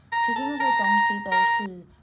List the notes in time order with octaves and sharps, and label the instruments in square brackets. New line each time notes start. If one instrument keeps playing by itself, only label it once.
[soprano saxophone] A#5
A5
A#5
A#5
A#5